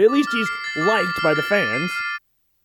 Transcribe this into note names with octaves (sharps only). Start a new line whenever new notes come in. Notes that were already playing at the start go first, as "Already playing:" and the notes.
Already playing: A6
D6
F6
C7
A6
D6
C7
F6
A6
D#7
C7
F6